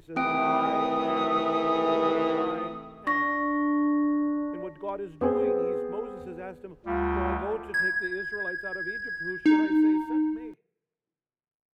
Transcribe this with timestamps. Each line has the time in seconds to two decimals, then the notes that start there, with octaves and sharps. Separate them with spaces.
0.16 C3 D#3 E3 A3 C4 G5 D#6 D7
3.07 D4 C#6 A#6
5.21 B3 C4 G#4
6.86 D2 G3 F4
7.74 G#6
9.46 D#4